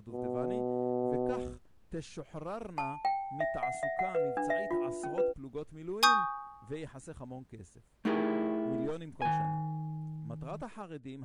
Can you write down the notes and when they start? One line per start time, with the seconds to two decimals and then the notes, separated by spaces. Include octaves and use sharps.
0.12 B2
2.78 A5
3.05 G5
3.40 E5
3.63 F#5
3.83 E5
3.99 F#5
4.15 B4
4.37 D4
4.50 E5
4.71 F4
5.03 C#4
5.18 B4
6.03 G#5 C#6 D#6 G6
8.05 A3 D#4 E4 G4 G#4 A#4
9.22 D#3 G#5